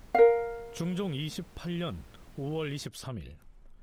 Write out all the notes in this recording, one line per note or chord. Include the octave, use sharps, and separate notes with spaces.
A#4 F5